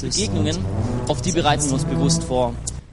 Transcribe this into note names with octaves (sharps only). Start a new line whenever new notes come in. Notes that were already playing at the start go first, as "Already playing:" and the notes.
G2
F#2
G2
A2
B2
D3
E3